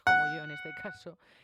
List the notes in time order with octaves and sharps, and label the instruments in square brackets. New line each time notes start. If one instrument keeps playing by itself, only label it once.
[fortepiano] F#5